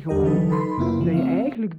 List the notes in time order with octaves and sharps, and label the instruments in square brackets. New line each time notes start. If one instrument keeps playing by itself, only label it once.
[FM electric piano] E2 G3 G4 A#4 D#5
D3 E3 F#3 D#4 A4 B4
D#4 A4 B4 B5 C6
F#2 C#3 A#3 B3 E4 F4
C#3 F3
A3 C4 E5 F5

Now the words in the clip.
gewoon dat je eigenlijk